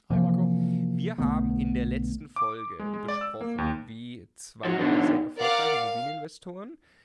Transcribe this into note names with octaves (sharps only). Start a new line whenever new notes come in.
C3 E3 F3 A#3
B1 D3 A3 B3
D6
G#3
G#3
D5
E6
A#3
D#2
F3 F#3 C#4 D#4 G#4
B2 D3
G4 F5
A#4 D5 F5 F#5 D6 F6
F5